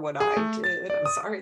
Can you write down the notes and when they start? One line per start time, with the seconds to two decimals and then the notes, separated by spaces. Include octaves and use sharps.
0.20 G#4
0.37 A3
0.64 A6
0.90 D5
1.06 D#6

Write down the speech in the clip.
what I did. I'm sorry